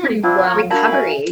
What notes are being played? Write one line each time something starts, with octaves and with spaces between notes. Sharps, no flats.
C4 D4 E4 F4
A#4 C#5
D4 E4 F#4 G#4 A#4 F5 A5 B5
E5 G#5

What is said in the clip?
pretty well recovery.